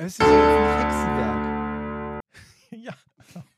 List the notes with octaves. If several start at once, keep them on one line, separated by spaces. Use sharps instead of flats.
D2 D3 A4